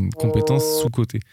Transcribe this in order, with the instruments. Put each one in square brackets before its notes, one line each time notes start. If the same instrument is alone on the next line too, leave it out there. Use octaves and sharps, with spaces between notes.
[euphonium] D#3